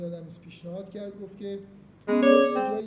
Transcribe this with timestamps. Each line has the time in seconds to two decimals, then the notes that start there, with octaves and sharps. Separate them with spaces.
2.08 G#3 B3 C#4
2.22 G#4 C#5 D5 D6
2.55 C4 G5